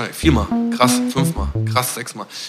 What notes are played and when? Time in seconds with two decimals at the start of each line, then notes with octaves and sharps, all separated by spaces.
0.23 D#2
0.51 A#3
0.83 B3
1.18 E3
1.37 C#2
1.55 A2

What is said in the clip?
Viermal, krass, fünfmal, krass, sechsmal,